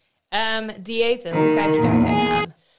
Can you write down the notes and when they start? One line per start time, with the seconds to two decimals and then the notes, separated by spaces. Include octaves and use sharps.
1.32 D#3
1.79 E2 A#2
2.08 G#4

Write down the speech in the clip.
Ehm, diëten, hoe kijk je daar tegenaan?